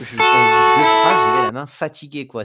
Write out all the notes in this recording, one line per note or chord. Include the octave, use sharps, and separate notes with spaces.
F#4 A4
F#4
E4
F#4